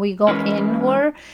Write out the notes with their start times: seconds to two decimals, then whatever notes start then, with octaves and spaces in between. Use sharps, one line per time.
0.28 E3 G#3 C#4 A#4 B4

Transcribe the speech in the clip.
we go inward